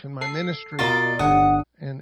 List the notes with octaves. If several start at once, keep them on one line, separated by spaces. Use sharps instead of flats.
A4 C7
B2 F4 A#4 D5 D#5 A6
G1 D4 F#5 D#6